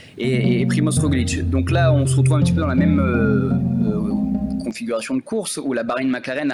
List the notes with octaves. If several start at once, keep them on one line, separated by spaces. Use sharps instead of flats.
C3 A#3
G#3
F#3 A#3
C3
F2 D#3
F2
C3
C3
F2 F3
F2 F3 G#3
C3 G#3 C4
C3 F#3 A#3
A#3
C2 F3 G#3
G#3 C4
C2
G#3 C4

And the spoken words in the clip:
et, et Primoz Roglic. Donc là, on se retrouve un petit peu dans la même configuration de course où la Bahreïn McLaren